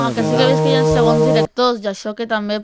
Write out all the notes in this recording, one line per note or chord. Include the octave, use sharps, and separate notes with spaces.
D#3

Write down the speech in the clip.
Oh, que sí que he vist que hi ha segons directors i això que també